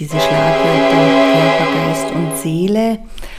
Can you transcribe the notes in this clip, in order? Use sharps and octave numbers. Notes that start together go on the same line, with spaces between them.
C#4 G4 G#4 B4 E5 C6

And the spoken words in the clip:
diese Schlagwörter Körper, Geist und Seele.